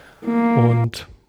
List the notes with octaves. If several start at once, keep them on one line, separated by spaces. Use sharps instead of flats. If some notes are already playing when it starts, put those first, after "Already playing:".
A#3